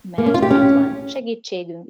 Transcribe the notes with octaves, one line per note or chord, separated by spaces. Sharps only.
A#3
C#4
F4
G4
C#4